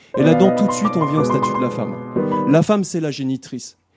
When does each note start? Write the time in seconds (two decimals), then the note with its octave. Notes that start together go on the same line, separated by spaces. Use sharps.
0.14 C5
0.19 B2 B3 D5
0.32 F5
0.44 D#5
0.56 B5
0.68 C6
0.85 D6
1.01 C6
1.17 B2 G#3 B3 D6
1.30 C6
1.42 C6
1.54 C6
2.16 D#3 G3 B3
2.32 B5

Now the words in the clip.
Et là-dedans, tout de suite, on vient au statut de la femme. La femme, c'est la génitrice.